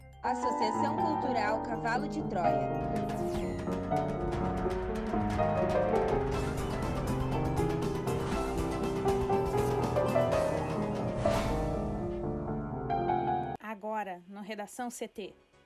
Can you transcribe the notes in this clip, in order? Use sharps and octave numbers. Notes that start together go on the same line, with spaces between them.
B3 G#5 A#5
A5 B5
D4
G#5 A#5
A2
G#5 A#5
F#3 G5 A5
B3
D4
D#3
G#3
D2
C3 D#5 F5
D#3
G#3
F3
F#2
F#2
D3 E5 F#5
F3
F#2
F#3
A3
G#2
D#3 D#5 F5
C#5 D#5
F#3
D#5
C5 D5
A3
G4 A4
C3 G#4
D#3
F1
E2
C3
D#3
E3 G#4
G3
C2
C3
E3
G3
B2 G4
E1 G4
E1 G#4
E2 G#4
C5 D5
B2
D5 E5
E1
C#5 D#5
D#3
G#3
A#1
G#2 D5 E5
D#3
G#3
F3
D2
D2
C3
F5 G5
F3
F#5 G#5
D2
F#5 G#5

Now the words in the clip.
Associação Cultural Cavalo de Troia. Agora, no Redação CT.